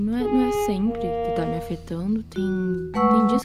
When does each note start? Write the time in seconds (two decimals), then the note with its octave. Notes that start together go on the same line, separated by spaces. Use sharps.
0.21 G#4
0.88 A#3
2.36 F#4
2.94 G#3 A3 B4 F#5 C#6 E6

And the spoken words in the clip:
não é, não é sempre que tá me afetando. Tem, tem dias